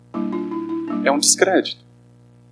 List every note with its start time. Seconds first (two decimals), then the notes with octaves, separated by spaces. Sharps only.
0.14 G3 A#3 D4 E4
0.33 D4 F4
0.51 E4
0.69 E4
0.88 G3 A#3 D4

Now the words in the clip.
é um descrédito